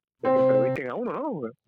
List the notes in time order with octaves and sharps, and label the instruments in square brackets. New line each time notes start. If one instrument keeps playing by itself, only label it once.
[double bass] C3 [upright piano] C4